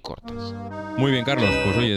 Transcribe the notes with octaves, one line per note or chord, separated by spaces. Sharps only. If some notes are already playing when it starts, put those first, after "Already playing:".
G2 A#3
D#4
C2 G#2 C#4 B4 E7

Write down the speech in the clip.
cortas. Muy bien, Carlos. Pues oye,